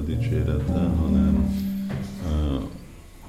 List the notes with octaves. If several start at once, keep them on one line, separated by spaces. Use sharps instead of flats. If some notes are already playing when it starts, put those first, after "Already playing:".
A#2 C#3
A1 E2 F#3 C4
G3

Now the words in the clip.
dicsérete, hanem a eh,